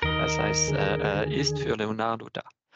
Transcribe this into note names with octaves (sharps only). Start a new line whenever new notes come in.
D#2 D#3 A#4 D#5
D3 G#4